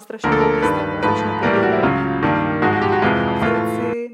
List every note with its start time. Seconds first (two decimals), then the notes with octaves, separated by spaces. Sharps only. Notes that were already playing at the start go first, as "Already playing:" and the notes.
0.24 D2 D3 F3 A#3 A#4
0.32 A4
0.41 A#4
0.63 G2 D#3 G3 B4
1.03 G#2 F3 A3 B4
1.42 A2 E3 G3 A#3 A#4
1.53 G4
1.63 F#4
1.72 E4
1.83 C#2 C#3 F#3 F4
2.23 G2 D#3 G3 A#3
2.62 G#2 F3 G#3 F#4
2.73 F#4
2.82 G4
2.92 F#4
3.02 F2 C3 E3 G#3 F4
3.41 A2 E3 A3 F4